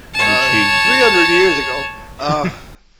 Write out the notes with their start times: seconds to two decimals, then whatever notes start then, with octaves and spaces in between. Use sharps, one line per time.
0.14 C#5 A5